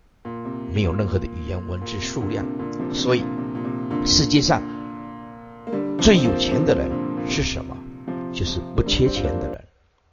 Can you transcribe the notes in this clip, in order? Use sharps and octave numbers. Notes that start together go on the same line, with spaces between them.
A#2
C3
A#2
A#2
C3
A#2 D3
C3
A#2 D3
C3 F3
D3
C3
A#2
C3
A#2
C3
A#2 D3
A#3
D3 G3
C3 F3
C4
F3 A#3
C3 F3
A#2 D3
A#2
C3
C3 F3
C3 F3
A#3
D3 G3
G3 C4
F4
A#3 D4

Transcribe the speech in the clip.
没有任何的语言文字数量，所以世界上最有钱的人是什么？就是不缺钱的人。